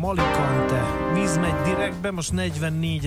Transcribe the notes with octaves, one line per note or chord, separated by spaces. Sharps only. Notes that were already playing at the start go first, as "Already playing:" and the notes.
C3 D#3 G3 C4 D4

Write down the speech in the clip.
Alicante. Víz megy direktbe, most 44